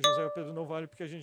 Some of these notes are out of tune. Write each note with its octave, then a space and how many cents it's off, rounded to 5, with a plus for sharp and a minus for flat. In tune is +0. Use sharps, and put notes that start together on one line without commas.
D5 +0 D6 +0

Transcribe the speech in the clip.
José e o Pedro não vale porque a gente